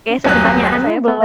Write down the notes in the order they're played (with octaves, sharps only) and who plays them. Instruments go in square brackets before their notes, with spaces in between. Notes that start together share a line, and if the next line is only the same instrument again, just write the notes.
[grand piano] D#1 F#2 F#3 F#6